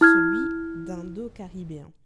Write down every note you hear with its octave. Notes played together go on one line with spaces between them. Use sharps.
E4 F6 G#6